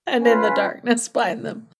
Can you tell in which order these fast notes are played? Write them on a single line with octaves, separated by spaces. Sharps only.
C#4 B4 F4